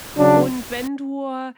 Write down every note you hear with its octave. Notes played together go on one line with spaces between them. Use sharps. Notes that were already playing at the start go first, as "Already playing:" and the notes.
C#3 F#3 D4